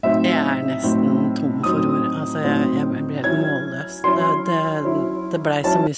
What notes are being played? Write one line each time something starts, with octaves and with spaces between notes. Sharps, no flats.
A2 F#3 C4 D#4 E5
A2 F#3 C4 D#4
A2 F#3 C4 D#4 D#6
A2 F#3 C4 D#4
F#3 C#4 E4 G#6
F#3 C#4 E4 C6
F#3 C#4 E4
F#3 C#4 E4 A5